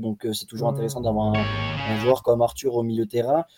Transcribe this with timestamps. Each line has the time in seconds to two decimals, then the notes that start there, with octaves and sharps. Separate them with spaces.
0.58 C#3
1.01 G#1
1.35 D#2 C#5
1.76 C#3 C#4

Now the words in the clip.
Donc, euh, c'est toujours intéressant d'avoir un, joueur comme Arthur au milieu de terrain.